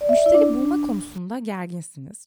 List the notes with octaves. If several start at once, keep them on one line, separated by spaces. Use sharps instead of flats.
D5
E5
D5
E4
D4